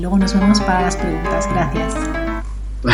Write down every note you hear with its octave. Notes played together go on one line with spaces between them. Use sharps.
G3 A#3 A#4
G#3 G#4
C3
G3 G4
D#3
G3 G4
B3 G#4
G4
G3 G#3 G#4
C3
A3 C4 A4
D#4 D#5
E3
E4 E5
A3